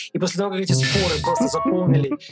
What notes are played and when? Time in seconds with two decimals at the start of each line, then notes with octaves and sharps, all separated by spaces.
0.70 C3
0.83 A6
0.95 E2
1.10 D#2
1.24 A#5
1.37 E5
1.55 C#6
1.68 E4
1.87 C#3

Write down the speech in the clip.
И после того, как эти споры просто заполнили